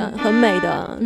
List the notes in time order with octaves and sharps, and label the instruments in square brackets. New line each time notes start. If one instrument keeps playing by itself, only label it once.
[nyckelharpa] D4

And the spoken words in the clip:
很美的。